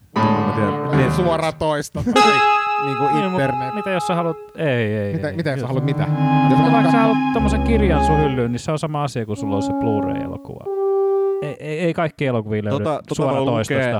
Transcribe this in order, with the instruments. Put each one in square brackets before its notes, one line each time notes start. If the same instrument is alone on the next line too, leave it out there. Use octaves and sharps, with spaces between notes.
[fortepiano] A2 G#3 B5 [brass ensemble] D3
[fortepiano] D#2 G3
[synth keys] G#4 D#6 E6
[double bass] D3 D#3
[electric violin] C4 G#5
[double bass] C#2
[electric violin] G#4 G#5
[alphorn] C#4
G4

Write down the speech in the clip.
No en mä tiedä. Netflix. Suora toisto tai niinku Niin, mut internet. Mitä jos sä haluat, ei, ei, Mitä, ei. mitä jos sä haluat mitä? No, Jos vaikka alan sä haluat tommosen kirjan sun hyllyyn, niin se on sama asia kuin sulla on se Blu-ray-elokuva. Ei, ei, ei kaikki elokuvia löydy Tota, tota suora toistosta.